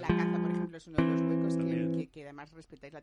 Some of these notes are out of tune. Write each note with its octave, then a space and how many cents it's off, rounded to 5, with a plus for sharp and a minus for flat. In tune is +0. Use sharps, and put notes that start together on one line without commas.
F3 +0 G#3 -45
E3 +10 C4 +15